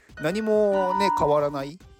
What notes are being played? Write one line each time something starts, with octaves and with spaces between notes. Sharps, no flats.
D#5 F#6
D4 A#5 B5 F#6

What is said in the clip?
何もね変わらない